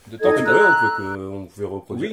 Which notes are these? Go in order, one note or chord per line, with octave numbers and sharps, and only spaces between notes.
D#4 A4 D#5 G#6
A#5 E6 F#6